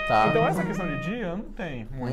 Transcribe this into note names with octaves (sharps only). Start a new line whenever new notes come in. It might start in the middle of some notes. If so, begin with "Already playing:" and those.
Already playing: D#5
D#3
E3
F#3 B4
A#4
D#5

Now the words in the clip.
Tá. Então essa questão de dia não tem muito.